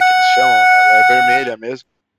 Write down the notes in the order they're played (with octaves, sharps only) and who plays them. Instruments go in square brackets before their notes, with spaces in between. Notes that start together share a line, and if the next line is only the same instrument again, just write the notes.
[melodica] F#5